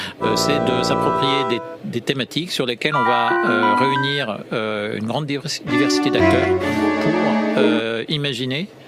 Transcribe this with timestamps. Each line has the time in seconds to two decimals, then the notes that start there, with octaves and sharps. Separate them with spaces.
0.21 A#1 E4 G4 B4 E5
2.92 B5 D6 F6
3.05 G5 A#6
3.28 F4 F#6
3.47 B3 F6
3.63 D4 B5
3.96 G6
5.67 D4 F#4
6.17 F#2 E4 F4
6.57 A3 D4 D#4 G#4 C#5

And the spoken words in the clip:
euh, c'est de s'approprier des, thématiques sur lesquelles on va euh, réunir euh, une grande diversité d'acteurs pour imaginer